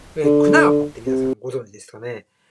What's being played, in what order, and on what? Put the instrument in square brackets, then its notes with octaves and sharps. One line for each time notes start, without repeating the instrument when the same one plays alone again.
[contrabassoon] D3
C3